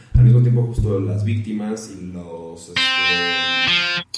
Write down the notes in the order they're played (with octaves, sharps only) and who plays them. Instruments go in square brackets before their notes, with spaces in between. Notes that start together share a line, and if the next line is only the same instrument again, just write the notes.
[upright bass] B2
G#2
[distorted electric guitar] C4
F3